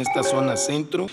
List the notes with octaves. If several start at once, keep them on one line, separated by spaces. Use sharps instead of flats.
F4 G4 C#5 G5 G#5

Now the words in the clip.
esta zona centro.